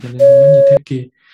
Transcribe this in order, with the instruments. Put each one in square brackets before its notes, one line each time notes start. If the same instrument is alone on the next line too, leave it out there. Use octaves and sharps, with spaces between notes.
[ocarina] C#5